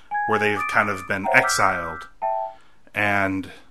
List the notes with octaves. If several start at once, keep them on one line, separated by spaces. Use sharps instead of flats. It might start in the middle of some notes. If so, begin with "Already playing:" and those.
G#5 G#6
D6 D#6 A6 D7
C5 C#5 E5 F#5 G5 A#5
D6 E6 F6 G6 B6
E5 G5 A5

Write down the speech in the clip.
where they've kind of been exiled, and